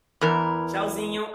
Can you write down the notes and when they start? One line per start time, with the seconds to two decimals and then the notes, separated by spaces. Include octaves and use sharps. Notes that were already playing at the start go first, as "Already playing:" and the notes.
0.21 E2 E3 A#4